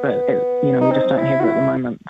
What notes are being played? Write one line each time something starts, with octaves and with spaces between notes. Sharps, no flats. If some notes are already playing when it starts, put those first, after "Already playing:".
Already playing: B3
D#4
C4
E4
F#4
E4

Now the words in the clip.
But it, you know we just don't have her at the moment.